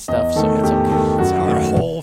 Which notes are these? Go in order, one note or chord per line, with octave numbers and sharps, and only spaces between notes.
E2 D#5
D#3 A3 A4
E2 G4
D#3 A3 A4
F#2 F#4
D#3 A3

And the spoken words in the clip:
stuff, so it's okay. It's all Our right. whole